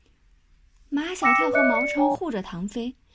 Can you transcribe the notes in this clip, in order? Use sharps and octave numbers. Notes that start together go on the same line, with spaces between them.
G5 D6 E6 A#6 C#7 E7
B4
C#5 D#5 E5 D6 F#6 C#7
D5 C#7
D4 C#5 G5 G#5 A#5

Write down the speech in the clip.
马小跳和毛超护着唐飞，